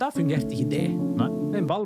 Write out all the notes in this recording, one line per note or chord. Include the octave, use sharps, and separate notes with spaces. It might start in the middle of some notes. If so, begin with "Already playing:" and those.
C#4
A3
D3
F3
C#4
A3
D3